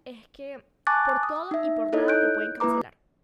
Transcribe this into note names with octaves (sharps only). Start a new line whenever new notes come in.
G#5 A5 C#6 D6 F#6 A6
D#6
D#4 E5
D#4 E4 A4 C#5 D#5
F#6 G6 D7
A#3 E4 B4 A#5 D6